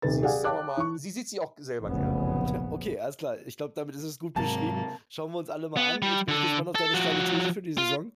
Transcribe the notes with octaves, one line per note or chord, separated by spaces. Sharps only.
D#1 C3 D#3 B4 A6
G4 G#4 D5 F5 F#5 G#5
C#5 F5 G5 A5 D6 F#6
E3 C#6
F1 A#1 F#2 C#3 B3
G#2 C3 F#3 A#3 A5
B3
G3
D3 A4
A4 A5
F3 F#4
F4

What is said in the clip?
Sie ist, sagen wir mal, sie sieht sich auch selber gerne. Okay, alles klar. Ich glaube, damit ist es gut beschrieben. Schauen wir uns alle mal an. Jetzt bin ich gespannt auf deine steile These für die Saison.